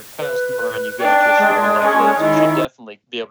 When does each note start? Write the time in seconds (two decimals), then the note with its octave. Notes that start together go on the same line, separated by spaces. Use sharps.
0.20 B4
1.00 D4 G5
1.39 G#3
1.81 C#4
2.19 D#3 E4